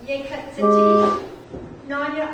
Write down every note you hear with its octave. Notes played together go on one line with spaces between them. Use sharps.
G#3 G4